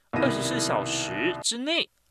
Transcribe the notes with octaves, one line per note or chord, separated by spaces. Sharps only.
C2 B2 D#3 E4 A#6 D#7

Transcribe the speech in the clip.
二十四小时之内